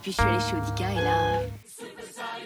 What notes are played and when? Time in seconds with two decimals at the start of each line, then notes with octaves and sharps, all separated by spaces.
0.19 D2 G#2 A#3
0.96 F3 B4 G#5